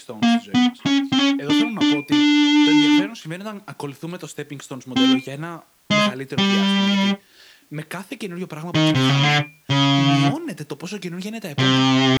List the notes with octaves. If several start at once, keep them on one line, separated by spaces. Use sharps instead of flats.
A#3
B3
C#4
C4
C#4
D4
D4
D4
C4
G#3
G3
D#3
C3
C#3
D3
C#3
C3